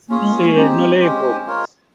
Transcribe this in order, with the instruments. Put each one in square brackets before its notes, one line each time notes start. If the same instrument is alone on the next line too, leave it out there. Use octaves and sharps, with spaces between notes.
[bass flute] A#3 [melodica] C#4 F4 G#4 C#5
[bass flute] G#3
A#3
A#3
[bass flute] C#4 [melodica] D#4 G4 C5
[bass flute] C4
C4
[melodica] G#3 C#4 G4 C5
F4 A#4 C#5